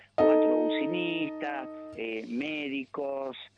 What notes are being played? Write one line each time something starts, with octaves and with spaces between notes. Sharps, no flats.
D#4 A4 D#5